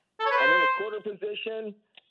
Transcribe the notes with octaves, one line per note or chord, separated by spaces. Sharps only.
A4
C#5
B4
C5